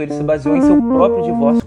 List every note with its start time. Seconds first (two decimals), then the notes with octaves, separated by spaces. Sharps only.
0.10 D3
0.45 D4
0.55 C4
0.63 D4
0.79 A#3
0.90 C4
1.01 A#3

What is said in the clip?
ele se baseou em seu próprio divórcio